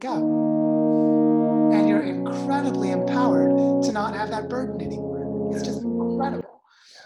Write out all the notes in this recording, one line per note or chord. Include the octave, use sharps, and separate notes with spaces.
D#3 A#3 D#4
B2 F#3 C#4
F2 C#3 G#3
F2 F3 A#3